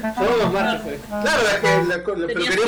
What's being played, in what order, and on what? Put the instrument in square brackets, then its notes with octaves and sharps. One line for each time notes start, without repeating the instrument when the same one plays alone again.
[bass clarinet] A3
B3
B3
A3
A3
G#3
E3